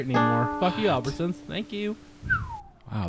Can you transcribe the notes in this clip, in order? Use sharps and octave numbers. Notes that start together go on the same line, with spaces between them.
D4 G#4